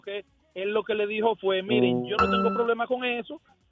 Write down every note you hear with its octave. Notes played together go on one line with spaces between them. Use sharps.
B2
G3 E6